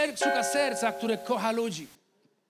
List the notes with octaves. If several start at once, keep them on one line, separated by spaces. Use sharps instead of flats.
G4 C#5 F5 G#5 F#6 G6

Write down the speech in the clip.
szuka serca, które kocha ludzi.